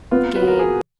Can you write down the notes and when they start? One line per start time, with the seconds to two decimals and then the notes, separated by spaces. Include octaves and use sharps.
0.11 B3 F4
0.36 B4
0.42 F#4
0.47 A#4
0.59 G#4